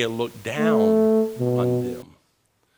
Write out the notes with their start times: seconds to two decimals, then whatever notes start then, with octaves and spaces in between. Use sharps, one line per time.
0.59 A3
1.39 B2